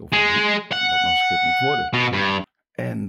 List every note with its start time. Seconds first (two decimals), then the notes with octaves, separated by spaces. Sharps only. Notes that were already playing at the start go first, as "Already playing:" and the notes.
0.13 G#3
0.73 F#5
1.93 B2
2.13 G2